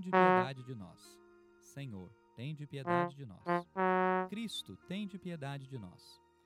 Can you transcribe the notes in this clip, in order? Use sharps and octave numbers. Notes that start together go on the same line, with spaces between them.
F#3
F3
F3
F#3